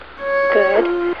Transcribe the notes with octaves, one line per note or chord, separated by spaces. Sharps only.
C#5
F4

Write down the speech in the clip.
Good.